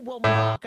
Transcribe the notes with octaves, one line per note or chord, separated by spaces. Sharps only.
A2